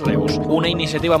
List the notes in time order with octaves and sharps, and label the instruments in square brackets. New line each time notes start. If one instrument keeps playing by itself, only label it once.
[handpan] D3 D#3 G#3 A3 B3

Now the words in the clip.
Reus. Una iniciativa